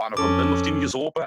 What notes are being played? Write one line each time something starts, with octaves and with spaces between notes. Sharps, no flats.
F2 C#4 A4 D6